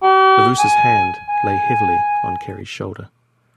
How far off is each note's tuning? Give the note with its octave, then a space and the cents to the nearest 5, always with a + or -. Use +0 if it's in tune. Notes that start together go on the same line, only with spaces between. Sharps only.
G4 -45
G#5 +10
G#5 -5